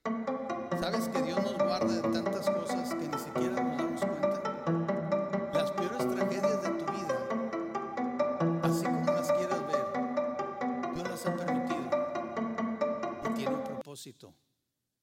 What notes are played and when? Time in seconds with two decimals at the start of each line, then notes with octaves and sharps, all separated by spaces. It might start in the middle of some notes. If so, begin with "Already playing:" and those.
0.06 A3
0.28 C4
0.50 F4
0.72 F3
0.94 A3
1.15 C4
1.37 G3
1.60 D4
1.81 A2
2.04 A2
2.26 G3
2.47 D4
2.70 B3
2.91 E4
3.13 A4
3.36 B2
3.57 B3
3.79 E4
4.02 G3
4.23 D4
4.45 A4
4.67 E3
4.89 G3
5.12 D4
5.33 G3
5.55 D4
5.78 G4
6.00 B2
6.21 G3
6.44 D4
6.65 E4
6.88 G4
7.10 C5
7.31 A3
7.53 E4
7.75 G4
7.97 B3
8.20 D4
8.41 E3
8.64 E3
8.85 B3
9.08 D4
9.29 D4
9.52 G4
9.73 D5
9.95 B3
10.17 D4
10.39 G4
10.61 B3
10.83 F4
11.05 B4
11.27 F3
11.48 B3
11.70 F4
11.92 D4
12.15 F4
12.37 A3
12.58 A3
12.81 D4
13.03 F4
13.25 A3
13.47 C4